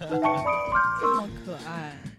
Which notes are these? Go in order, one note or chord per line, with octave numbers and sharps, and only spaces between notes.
D#4 B4 F#5
E5 G5 A5 C#6 C#7
D5 B5 D#6 C#7 D7
C6 D6 F6 G6
A#4 C6 C#6 E6